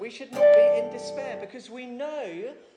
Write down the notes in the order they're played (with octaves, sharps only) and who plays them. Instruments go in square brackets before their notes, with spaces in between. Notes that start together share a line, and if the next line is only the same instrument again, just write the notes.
[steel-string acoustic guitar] E2 G2 C3 G3 A4 D5